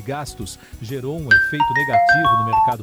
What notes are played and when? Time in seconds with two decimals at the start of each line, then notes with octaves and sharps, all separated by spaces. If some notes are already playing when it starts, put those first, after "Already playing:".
1.31 G6
1.60 A#5
1.76 A#6
1.93 F5
2.09 G6
2.25 C#6
2.53 A5